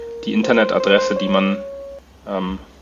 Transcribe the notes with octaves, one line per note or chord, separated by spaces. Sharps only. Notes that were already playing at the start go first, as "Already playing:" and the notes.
Already playing: A#4
C5
C5
C5
C5
C#5